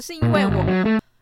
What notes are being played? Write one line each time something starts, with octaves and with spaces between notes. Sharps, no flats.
A#2
G3
G#1
F#3
A3